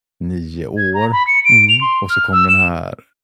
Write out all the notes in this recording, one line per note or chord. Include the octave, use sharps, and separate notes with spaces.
G#6
A#5
B5
C#7
D7
F7
C6
F6
E6
E7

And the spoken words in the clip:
nio år Mm. och så kom den här